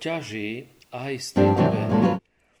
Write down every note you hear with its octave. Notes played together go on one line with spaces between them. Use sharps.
G2 F3 C4 D4 G4
C3 D#3 E3 F#3 C4 D4
A2
A#2 E3 F#3 G#3 C#4 A4
F#3 C#4 F4 A#4 B4